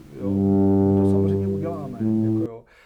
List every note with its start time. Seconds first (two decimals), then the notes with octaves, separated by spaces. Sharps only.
0.22 G2
2.00 A2